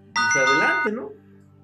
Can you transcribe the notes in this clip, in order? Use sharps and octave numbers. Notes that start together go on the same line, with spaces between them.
A#5 D#6 F#6 B6
C7
A#5 D#6 F#6